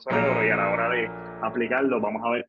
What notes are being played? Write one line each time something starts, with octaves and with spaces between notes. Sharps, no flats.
A#1 A#2 F#3 A#3 A4 A#5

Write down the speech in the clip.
cerebro y a la hora de aplicarlo vamos a ver